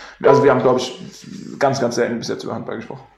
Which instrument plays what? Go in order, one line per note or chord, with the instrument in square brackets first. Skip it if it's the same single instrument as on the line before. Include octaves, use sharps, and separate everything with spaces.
[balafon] A4 B4 B5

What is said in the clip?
Also wir haben, glaube ich, ganz, ganz selten bis jetzt über Handball gesprochen.